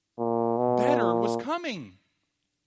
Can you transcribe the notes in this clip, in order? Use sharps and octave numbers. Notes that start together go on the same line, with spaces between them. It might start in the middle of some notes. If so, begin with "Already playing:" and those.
A#2
B2
A#2